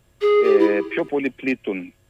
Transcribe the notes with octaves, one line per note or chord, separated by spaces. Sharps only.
G#4
G4
E4